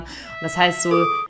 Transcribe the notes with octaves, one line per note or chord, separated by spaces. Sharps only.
E5
G#4 A4 D6 D#6